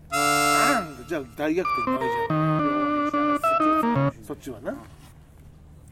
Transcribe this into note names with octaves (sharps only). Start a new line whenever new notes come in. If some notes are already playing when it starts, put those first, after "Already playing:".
D3 F5 E6
D6
C4
A#4
D#3
D4
D4
E5
D#4
A#3
C#3